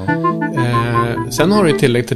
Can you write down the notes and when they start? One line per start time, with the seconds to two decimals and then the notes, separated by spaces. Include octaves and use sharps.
0.08 E3 D4
0.24 F4
0.29 A3
0.41 D4
0.51 C4
0.57 E4
0.72 C2 F4
0.94 C2 F4
1.16 A#2 E4
1.38 D3 E4
1.54 F4
1.60 A3
1.71 G4
1.82 A3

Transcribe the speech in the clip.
Eh, sen har du i tillägg till